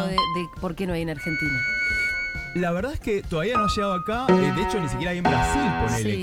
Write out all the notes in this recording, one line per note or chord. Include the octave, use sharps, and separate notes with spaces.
C6
F#6 C#7
D#6
F#3
E2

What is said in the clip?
algo de, de por qué no hay en Argentina. La verdad es que todavía no ha llegado acá. eh, De hecho, ni siquiera hay en Brasil, ponele, Sí.